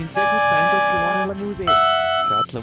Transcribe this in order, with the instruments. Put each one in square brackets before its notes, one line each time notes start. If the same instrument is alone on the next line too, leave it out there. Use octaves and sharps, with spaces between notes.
[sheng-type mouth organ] D5 G#5
[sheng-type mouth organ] E5 F#5 [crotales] E6